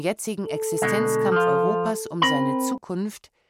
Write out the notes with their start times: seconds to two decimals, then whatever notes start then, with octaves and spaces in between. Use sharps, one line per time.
0.46 A4
0.82 B2 D3 G#3
1.32 F3 F4
2.22 C4 A#4 B5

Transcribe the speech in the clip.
jetzigen Existenzkampf Europas um seine Zukunft